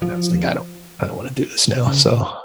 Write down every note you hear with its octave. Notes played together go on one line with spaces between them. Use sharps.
F3
C#3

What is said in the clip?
and i was like i don't i don't want to do this now so